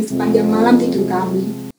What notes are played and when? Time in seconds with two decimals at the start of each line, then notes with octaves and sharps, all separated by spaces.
0.10 F2 C3 F3 G#3 C4
0.53 C3 F3 G#3 C4
0.95 F2 C3 F3 G#3 C4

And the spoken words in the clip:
sepanjang malam tidur kami.